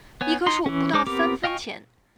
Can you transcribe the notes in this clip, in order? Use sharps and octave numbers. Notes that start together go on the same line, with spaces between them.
B3 C#5 G#5
D#4 C6
E3 C#4
G#3 D#4 C5 D6
B3 C4 G4 A#4 D6
D#5 F5 G5 G#5 C#6